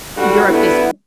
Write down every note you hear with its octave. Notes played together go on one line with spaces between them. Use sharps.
E2 D3 G3 F#4
D3 B3 E4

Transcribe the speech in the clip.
Europe is